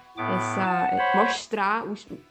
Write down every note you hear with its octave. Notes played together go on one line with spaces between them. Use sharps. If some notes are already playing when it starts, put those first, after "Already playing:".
A2 B3 D6
F#5 A5
C5 C#5 B5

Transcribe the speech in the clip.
essa é, mostrar os,